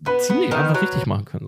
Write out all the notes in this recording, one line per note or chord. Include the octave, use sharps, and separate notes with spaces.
B3 B4
B3
D#3
F#3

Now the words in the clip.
ziemlich einfach richtig machen können.